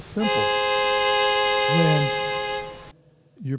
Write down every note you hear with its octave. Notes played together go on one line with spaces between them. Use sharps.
G#4 C5